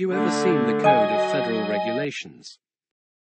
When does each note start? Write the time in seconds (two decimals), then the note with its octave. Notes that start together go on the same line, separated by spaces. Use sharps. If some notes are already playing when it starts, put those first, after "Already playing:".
0.12 D3 A3
0.84 F#3 D#5 G#5